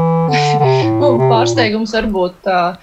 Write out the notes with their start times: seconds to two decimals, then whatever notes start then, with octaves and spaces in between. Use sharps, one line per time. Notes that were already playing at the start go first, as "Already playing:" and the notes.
Already playing: E3
0.28 D3
0.60 D3
0.64 C3
0.83 A2
1.01 A#2
1.18 C3
1.36 A#2
1.55 A2